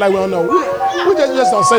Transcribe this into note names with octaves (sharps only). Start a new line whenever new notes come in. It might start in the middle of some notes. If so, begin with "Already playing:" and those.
A#4
A#4
C#6
C#5
G5
F4
D#5
C5
F#5
C#6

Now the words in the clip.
like we don't know. We, we just, just don't say